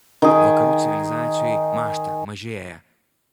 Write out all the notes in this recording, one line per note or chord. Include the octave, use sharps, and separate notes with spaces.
D#3 G#4